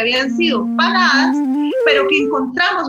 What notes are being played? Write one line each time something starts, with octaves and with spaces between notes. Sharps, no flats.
A#3
C4
D4
C4
D4
C5
A#4
A4
G4
A4